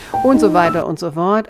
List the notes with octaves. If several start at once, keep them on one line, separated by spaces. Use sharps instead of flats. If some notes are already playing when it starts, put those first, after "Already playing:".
G5
D#4
E6